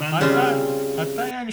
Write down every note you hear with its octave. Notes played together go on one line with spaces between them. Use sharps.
C#3 G3 C4 F4